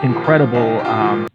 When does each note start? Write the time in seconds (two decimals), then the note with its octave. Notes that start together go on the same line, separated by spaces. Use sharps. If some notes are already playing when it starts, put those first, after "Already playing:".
Already playing: C2 G4
0.09 A#2 F3
0.24 F4
0.55 C2 D#4
0.79 G4
0.85 F4
1.00 A#2 F3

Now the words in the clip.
incredible um,